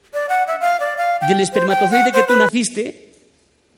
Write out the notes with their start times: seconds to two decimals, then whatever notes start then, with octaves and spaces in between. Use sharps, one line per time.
0.14 D5
0.29 F#5
0.47 E5
0.61 F5
0.80 D5
0.97 F5
1.21 G5
1.53 C5
1.69 G5
1.91 F#5
2.13 C5
2.28 B4